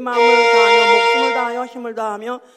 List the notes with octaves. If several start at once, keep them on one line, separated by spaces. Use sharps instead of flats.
A#4 F5